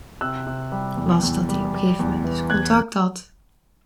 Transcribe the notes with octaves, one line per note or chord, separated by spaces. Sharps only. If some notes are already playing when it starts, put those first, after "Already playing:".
C3 E6 F#6
C3
G3
E2
E2
G3
G3
E2
E3
E2 F#6 G#6